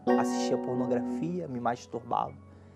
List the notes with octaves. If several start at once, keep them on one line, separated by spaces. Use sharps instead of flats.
B3 F#4 C#5 G5 A#5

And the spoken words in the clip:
assistia pornografia, me masturbava.